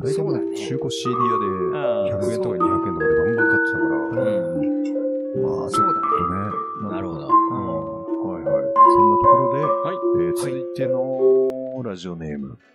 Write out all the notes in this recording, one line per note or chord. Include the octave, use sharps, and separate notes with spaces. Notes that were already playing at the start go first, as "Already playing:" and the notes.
Already playing: E4 G4
E4
A#4
F#4 D#6
D6
C#6
D6
F#4
D5
F#4
E4 D#6
A#4 G#6
E4 F#6
E4
C5
D4
C5
G4
E4 E6
D6
A4 D#6
A4 D6
E4
E4 C6
C#5
E4
C#5
C6
F4 B5
C#5 C6
C#5 D6
F4
C5
C5
G4